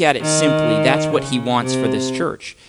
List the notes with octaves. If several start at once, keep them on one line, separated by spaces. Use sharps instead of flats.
D#3
C#3
C3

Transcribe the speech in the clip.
at it simply, that's what he wants for this church